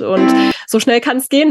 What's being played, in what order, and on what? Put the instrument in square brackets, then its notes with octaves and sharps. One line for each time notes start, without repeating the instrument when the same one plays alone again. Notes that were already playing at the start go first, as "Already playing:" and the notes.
[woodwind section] G3 D4 A4 [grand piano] C4 E4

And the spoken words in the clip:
Und so schnell kann es gehen.